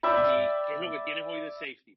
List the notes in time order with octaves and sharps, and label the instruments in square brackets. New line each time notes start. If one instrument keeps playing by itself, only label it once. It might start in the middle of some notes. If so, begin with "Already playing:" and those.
[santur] D5 E5 G5 B5